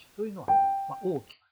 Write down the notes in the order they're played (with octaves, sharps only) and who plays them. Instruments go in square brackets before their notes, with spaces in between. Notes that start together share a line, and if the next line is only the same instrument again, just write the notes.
[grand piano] G5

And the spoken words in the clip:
というのは、まあ、大きく